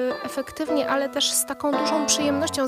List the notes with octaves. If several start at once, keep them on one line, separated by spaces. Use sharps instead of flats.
D5
B3 E5
A3 C4 D4
F#2 E5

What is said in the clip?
efektywnie, ale też z taką dużą przyjemnością,